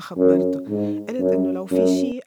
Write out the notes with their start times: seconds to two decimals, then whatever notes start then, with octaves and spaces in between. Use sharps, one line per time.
0.17 F#2
0.69 G#2
1.20 F#2
1.71 F#2